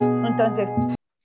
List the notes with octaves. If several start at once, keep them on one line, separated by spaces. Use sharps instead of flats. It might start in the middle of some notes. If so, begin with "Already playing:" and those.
Already playing: B2 G#4
B2